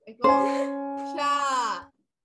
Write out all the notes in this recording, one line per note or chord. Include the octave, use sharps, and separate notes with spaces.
C#4 C5 G#5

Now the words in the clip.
Es como, ya,